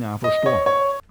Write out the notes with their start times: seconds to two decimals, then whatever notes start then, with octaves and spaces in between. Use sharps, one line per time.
0.24 D#5
0.46 C#5
0.66 C#5